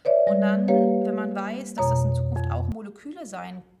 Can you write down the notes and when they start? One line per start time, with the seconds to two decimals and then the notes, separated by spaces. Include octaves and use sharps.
0.05 B4 C#5 D5 E5
0.27 G3
0.68 A#3 G4 B4 C#5 F5
1.78 F2 B2 C#5 A#5
2.37 F2